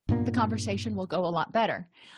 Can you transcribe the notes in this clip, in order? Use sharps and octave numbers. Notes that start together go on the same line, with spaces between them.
G2 A#2 A#3 B3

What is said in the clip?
the conversation will go a lot better.